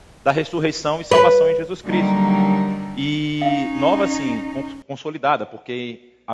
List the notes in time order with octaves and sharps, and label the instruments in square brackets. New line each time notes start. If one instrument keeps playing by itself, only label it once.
[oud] B4
[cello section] D3 F#3 G3 A#3 D#4
[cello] C#4 D#4 [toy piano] F5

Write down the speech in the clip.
da ressurreição e salvação em Jesus Cristo. E nova, assim, consolidada, porque